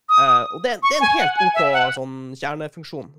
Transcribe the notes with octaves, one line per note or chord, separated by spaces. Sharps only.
D#6
C#6
G#5
F#5
G#5
E5
F#5